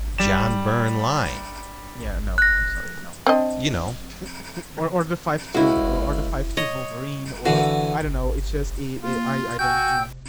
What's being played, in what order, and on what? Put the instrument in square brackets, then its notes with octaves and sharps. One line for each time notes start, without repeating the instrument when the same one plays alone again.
[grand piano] G3 E7
[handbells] F#6 A#6
[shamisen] C4 D4 D#5
[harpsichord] C#2 [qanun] E4 F#4
[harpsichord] C#5 [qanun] D#5
[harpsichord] D3 E3 [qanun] F#4
[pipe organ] A#3 [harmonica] F4
[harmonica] F#4 G#5 [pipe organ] G5 E6 [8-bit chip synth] G6